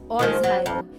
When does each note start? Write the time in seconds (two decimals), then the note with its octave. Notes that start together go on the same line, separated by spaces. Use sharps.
0.19 D#3 F3 G#3
0.44 F#3
0.66 F2